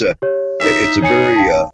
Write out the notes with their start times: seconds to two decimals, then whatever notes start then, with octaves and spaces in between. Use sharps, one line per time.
0.22 G4 C#5
0.60 D#4 E5
1.02 G#4 C#5 G#5 C#7
1.36 F5 G5 A5